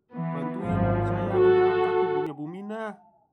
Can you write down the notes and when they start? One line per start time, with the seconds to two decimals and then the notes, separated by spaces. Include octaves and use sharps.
0.14 E3 B3
0.63 G#1 F#2 F3
1.30 F#4 A4